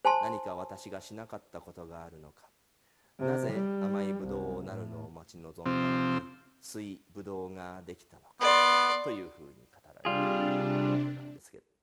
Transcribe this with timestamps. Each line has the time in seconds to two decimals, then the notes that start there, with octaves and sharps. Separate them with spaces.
0.05 C5 G#5 A5 C6
3.20 C3
3.53 G3
4.25 C2
4.67 A2
5.66 C3 F3 C4
8.41 B3 D5 C6
10.05 C3 G3 D4 F4 G#4